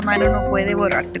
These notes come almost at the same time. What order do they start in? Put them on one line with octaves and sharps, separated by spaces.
F5 G4 C5 F#5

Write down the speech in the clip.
mano no puede borrarse